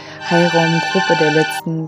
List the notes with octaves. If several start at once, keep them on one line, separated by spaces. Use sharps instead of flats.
G5 A5 F#6